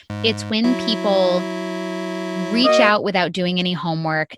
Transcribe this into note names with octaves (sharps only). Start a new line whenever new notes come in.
G#2
F#3 E4
A#3 F#4 D#5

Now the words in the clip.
it's when people reach out without doing any homework.